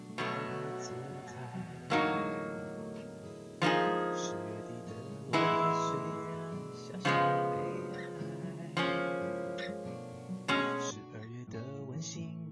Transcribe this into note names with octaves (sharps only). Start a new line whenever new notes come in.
B2 F#3 A3
A2 F#3 A#3 D#4 F#4
F3 A#3 D#4 G#4
E3 G#3 B3 E4
C#3 F3 G#3 B3
F3 A#3 C#4
B2 G#3 C#4